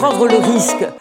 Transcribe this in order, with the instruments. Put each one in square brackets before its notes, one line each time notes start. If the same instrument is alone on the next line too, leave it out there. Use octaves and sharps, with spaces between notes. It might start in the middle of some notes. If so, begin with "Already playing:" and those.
Already playing: [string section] B3 C#4
[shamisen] G4
F#4
F4
E4
D#4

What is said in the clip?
Prendre le risque,